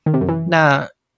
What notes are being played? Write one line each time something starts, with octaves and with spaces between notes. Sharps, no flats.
D#3
C3
F#2
E3